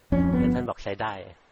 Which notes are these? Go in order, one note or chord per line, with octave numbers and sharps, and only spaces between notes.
F2 C#4
G1 B3